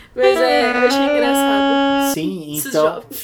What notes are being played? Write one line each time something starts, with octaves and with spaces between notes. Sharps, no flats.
G4
E4
D4
B3
B3
C#4
D4
C#4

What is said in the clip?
mas é, eu achei engraçado. Sim, então,